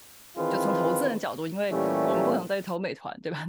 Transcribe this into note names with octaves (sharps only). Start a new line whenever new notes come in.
D#3 E3 C4 F4 G#4 B4
A#2 E3 G3 A3 C#4 G4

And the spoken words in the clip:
就从投资人角度，因为我们不可能再去投美团，对吧？